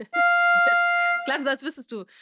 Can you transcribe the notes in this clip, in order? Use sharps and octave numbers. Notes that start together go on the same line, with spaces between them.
F5